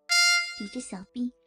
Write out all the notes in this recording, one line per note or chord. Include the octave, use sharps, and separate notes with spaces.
F5